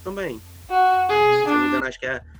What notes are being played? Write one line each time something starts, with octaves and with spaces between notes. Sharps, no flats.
F#4
G#4
D4